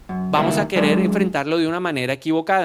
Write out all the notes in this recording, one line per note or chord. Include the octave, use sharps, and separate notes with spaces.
F#2
C#2 A2 D#3 G3 A#3 E4
F#3 G#3 D4 A4 D5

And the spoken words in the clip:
vamos a querer enfrentarlo de una manera equivocada.